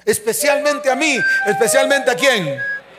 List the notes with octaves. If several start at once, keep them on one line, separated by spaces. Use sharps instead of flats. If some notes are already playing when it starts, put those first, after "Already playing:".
D5
D6
F5
G6
G5
D#5
G5
B4
C6
C#5
G#6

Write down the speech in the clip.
Especialmente a mí. Especialmente a quién.